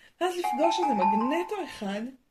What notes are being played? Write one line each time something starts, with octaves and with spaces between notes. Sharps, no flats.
F#5 G#5
G5 A5
G#5 A#5
A5 B5
A#5 C6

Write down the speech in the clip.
ואז לפגוש איזה מגנטו אחד